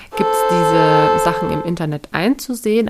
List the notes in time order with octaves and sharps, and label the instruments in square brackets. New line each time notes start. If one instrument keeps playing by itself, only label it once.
[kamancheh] A4 C5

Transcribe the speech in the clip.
gibt es diese Sachen im Internet einzusehen.